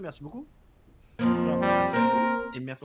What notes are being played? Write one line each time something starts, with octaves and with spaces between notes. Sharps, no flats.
F2 F3 A#3
G3
A#3 C4 A#4